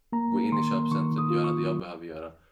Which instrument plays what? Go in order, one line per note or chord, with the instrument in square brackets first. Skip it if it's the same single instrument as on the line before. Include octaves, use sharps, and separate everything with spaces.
[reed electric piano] A#3 A#5
A#3
D#3 C6
A#3
D#3 C#6
D#3
D#6
F4
C#6
D#3